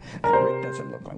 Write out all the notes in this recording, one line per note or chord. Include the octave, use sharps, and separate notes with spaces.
A#4
C3 C5